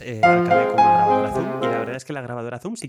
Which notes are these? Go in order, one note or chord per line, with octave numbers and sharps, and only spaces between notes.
F3 F5
G#3 C4 F5
F3 G#5
G#3 C4
C3
G#3 C4 F4 A#4